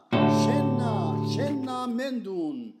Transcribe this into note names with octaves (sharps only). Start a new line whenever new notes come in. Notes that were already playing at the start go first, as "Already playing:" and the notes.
A2 D3 F#4 G4 A4